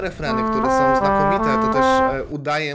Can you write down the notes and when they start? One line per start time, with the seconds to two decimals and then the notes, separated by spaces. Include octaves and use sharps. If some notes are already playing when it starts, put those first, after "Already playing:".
0.27 A3
0.64 C4
1.01 G3
1.38 A3
1.74 C4